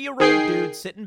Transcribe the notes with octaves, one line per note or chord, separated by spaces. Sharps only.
D#3 G#4 G5 C7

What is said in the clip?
year old dudes sitting